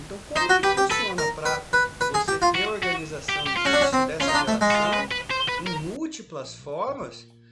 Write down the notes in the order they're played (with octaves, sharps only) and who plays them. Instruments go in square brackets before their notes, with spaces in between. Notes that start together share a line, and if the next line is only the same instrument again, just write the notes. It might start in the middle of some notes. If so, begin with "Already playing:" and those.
[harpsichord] D#4 [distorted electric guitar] C5
[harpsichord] F#4
[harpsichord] G4 [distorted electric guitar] B4
[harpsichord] G4
[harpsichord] A4 [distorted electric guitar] B4
[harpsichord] A#4
B4
B4
B4
G#4
G4
F4
[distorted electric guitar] F#4
F#4
G4
G4
F4
[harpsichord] C#4 [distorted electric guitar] F#4
[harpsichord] D4
C#4
C4
[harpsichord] C#4 [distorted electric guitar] F4
[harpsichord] D#4
D4
A3
G#3
[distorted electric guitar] F#4
F4
B4
B4
C5
B4
A#4